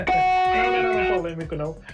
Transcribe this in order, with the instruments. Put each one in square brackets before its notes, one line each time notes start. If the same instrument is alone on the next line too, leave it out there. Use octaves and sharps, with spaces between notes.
[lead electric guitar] F#4 F#5